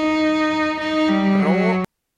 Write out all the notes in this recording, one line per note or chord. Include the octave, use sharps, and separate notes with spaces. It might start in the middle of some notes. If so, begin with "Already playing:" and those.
Already playing: D#4
D#4
G3
F#3